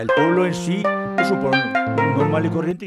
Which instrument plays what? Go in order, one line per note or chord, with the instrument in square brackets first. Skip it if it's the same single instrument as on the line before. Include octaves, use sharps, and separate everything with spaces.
[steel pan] C5
[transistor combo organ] D4 [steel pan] A#4
[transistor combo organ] F3
[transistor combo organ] G3 [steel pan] D5
[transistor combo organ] C4 [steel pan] F5
[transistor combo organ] C4 [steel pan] G5
[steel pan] F5
[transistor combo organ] A2
[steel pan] A#4
[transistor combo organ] F3 [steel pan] A4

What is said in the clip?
el pueblo en sí es un pueblo normal y corriente,